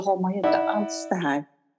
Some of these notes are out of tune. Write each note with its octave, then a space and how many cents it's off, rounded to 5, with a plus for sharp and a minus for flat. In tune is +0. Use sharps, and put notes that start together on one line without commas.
E4 -20 D5 +25 F#5 +0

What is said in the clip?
har man ju inte alls det här